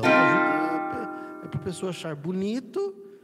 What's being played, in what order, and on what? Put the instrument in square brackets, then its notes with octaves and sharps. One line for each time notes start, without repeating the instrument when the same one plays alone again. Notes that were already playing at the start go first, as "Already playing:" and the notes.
[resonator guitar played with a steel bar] G3 C4 D#4 F4 A4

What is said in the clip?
Autoajuda é, é para a pessoa achar bonito